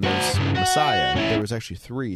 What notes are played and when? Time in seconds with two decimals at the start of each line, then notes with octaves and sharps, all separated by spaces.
0.04 F#4 C5
0.34 G2 C#3
0.55 F#4
1.16 C#4 E4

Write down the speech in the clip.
There's Messiah. There was actually three.